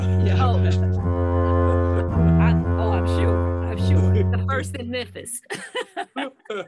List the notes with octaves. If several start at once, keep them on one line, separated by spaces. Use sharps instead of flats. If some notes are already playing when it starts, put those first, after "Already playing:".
Already playing: F#2
F2
E2
F2
F#2